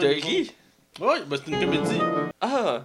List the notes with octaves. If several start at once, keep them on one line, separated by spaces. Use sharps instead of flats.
C2 F#2 G#4
D3
E3 F3 A#3
D#5
D3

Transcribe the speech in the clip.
T'as ri? Ouais, ben c'est une comédie. Ah!